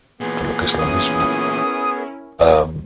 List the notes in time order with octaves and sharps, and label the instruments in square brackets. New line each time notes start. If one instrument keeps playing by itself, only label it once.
[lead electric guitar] A#2 E3 [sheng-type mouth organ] B3 G#4
[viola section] C#4 E4 A#4 [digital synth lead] D#6